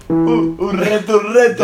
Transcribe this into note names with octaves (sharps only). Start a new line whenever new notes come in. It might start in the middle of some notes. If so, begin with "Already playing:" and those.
E3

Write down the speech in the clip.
Un, un reto, un reto.